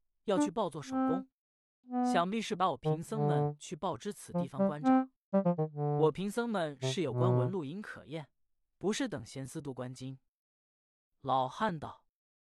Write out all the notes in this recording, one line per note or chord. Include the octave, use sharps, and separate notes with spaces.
D4
C4
B3
D#3
D3
F3
G3
C4
G3
F3
D#3
D3
C3
B2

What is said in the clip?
要去报做手工，想必是把我贫僧们去报知此地方官长。我贫僧们是有关文录影可验，不是等闲思度关经。”老汉道。